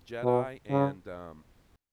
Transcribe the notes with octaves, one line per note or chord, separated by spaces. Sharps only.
B2
C#3